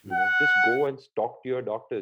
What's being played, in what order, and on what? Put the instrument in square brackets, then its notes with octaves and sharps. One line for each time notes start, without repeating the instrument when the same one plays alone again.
[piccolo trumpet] F#5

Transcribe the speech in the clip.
You Mm. know, just go and talk to your doctor.